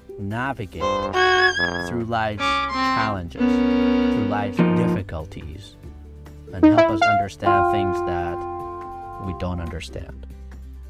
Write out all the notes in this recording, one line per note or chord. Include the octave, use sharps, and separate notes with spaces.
G2 C5
F#4 G#6
F2
C#4 D6
C4 C6
B3 C#4 A#4
F3 A#3 D#4
D#4
E4
F5
F4 G5